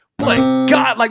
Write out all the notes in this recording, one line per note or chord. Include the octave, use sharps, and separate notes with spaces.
A#2
A#3
C3